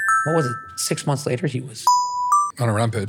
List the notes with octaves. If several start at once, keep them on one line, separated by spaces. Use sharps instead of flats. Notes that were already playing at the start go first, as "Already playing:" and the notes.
Already playing: G6 A6
E6
B5
D6